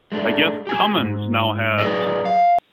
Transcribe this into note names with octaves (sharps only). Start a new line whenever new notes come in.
G#3 A3 D4
G4 G#5
G#2
F#3 G#4 B4 D5 D#5
F5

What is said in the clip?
I guess Cummins now has